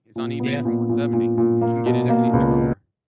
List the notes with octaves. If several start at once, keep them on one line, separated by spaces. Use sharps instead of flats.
A#2
B3
A#2
A#2
A#2
A#2
A#3
B2
A#3
C#2